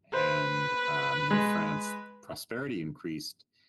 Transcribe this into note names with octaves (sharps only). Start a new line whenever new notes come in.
B4 C5
G#3